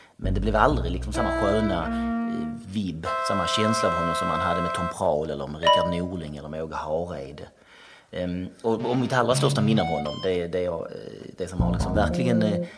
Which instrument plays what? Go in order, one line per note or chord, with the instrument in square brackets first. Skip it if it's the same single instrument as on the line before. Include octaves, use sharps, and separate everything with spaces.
[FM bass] G1
B1
[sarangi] E4
A#3
[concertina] C5 E5
[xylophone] D5 D#5 B5
[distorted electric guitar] C3
C#2
C#3
F#5
C6
[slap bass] A#1
G#1
D#2
F3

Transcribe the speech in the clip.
Men det blev aldrig liksom samma sköna eh, vibb, samma känsla av honom som man hade med Tom Prahl eller med Rickard Norling eller med Åge Hareide. Ehm, och, och mitt allra största minne av honom, det, det, jag, eh, det som har liksom verkligen eh,